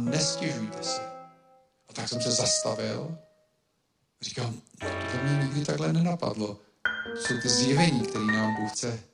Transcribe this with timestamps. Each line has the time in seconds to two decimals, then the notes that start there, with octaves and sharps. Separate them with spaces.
0.07 E3 C#4
0.70 F#3
0.86 C4
2.12 D#5
4.82 F#2 G3 C#4 D#4 E4 A4 C#5
6.85 G6
7.06 A#3
7.25 A6
7.46 B3
7.77 G#5
8.00 G4
8.16 D6
8.29 A#6
8.43 A5
8.55 F#5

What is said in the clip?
nestěžujte si. A tak jsem se zastavil. Říkám, no tohle mě nikdy takhle nenapadlo. To jsou ty zjevení, které nám Bůh chce